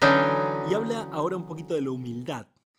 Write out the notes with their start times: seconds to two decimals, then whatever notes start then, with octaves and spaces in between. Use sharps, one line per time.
0.02 D3 E3 F#3 C#4 D#4